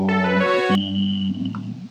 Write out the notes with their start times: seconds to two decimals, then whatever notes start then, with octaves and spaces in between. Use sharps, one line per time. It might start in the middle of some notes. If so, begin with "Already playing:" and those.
0.09 A4
0.24 B4
0.40 F#4 C#5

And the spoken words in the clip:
mm,